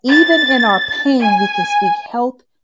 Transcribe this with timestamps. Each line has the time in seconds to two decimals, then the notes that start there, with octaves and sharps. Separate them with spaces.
0.10 A6
1.20 G#5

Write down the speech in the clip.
even in our pain, we can speak health